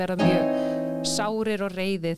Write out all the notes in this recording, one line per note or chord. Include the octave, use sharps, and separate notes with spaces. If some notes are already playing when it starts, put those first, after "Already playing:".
E3 C4 D#4 C#5 D#5 G#5